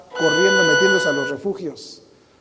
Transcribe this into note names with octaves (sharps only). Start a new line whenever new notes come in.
B4 F#6